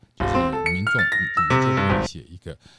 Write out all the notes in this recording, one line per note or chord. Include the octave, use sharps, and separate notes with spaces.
E1
C4
A4
C#7
F6
A6
A#6
E6
C3
G2
G#1